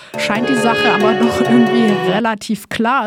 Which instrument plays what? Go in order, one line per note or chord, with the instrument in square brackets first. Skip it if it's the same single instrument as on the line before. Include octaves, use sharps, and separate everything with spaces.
[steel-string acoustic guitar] D2
D2
[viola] G#4
[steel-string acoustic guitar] D2
[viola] G#4
[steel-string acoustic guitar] D2
[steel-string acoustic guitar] C#3 [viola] F#4
[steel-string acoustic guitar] D2
C#3
E3
E3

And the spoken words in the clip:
scheint die Sache aber doch irgendwie relativ klar.